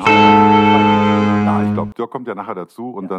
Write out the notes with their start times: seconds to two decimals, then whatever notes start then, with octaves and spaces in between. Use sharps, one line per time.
0.07 G#2 A4